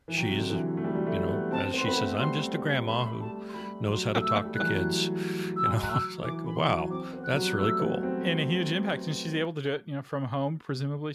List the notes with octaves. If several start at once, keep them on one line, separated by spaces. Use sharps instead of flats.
E3
F#3 G5
C3
D3
E3
A3
G3
G3
A3
B3
C4 A5
B3
C6
C4
B3 B5
A3
G3 C6
G3
A3 B5
C6
B5
G3 A5
C6
G3 B5
F#3 C6
A3 E6
G3
E3 F#6
F#3
E6
F#6
E6
E3 D6
E3 B5
C6
F#3
C4 D6
B3
F#6
F#3
G3
F#6
A3 E6
B3
C4